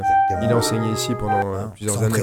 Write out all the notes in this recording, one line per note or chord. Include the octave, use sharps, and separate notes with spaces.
G#2 G5
G#3 A#4 D#5
D4 D#4 F#4 G4 A4 A#4
B2 G#4
F4 G4 A#4 C5 G5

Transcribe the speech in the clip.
Exactement. Il a enseigné ici pendant euh, plusieurs ils années.